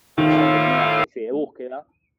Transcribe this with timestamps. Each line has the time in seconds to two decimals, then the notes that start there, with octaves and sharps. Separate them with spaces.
0.17 A2 D#3 F3 A3 C#4 F4